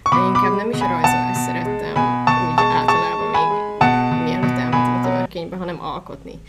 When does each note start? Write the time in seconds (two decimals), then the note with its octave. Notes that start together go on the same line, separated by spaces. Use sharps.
0.06 C#6
0.12 B2 B5 D6
0.35 B5 D6
0.43 G#3
0.73 B2
0.81 G#5 B5
1.04 B2 F#5 A5
1.35 B2
1.65 G#3
1.96 B2 G#5 B5
2.27 B2 A5 C#6
2.58 G#3 A5 C#6
2.88 G#3 A5 C#6
3.19 G#3
3.34 G#5 B5
3.50 G#3
3.81 B2 F#5 A5
4.11 B2
4.43 B2
4.72 B2 G#5 B5
5.04 F#3